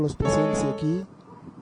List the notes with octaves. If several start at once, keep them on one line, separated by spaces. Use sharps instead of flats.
G#3 A4 C#5